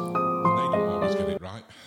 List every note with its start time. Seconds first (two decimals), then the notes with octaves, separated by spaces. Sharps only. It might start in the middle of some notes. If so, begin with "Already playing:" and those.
Already playing: A#2 F3 G#3 D6
0.15 C4 D#6
0.44 F3 C6
0.73 G#3 D#5
1.02 G3 D5